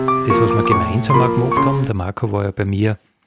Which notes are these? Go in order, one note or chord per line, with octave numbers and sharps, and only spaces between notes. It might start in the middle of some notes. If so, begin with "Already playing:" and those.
Already playing: C3
D6
F3 A#3 C#6
D6
D6
A2 C#6
C6
F3 A#3 B5
C#6
C#3 C6